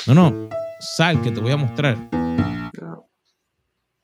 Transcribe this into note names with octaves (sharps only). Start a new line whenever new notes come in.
A2
E5
A#2
E2
A#1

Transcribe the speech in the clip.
No, no, sal que te voy a mostrar.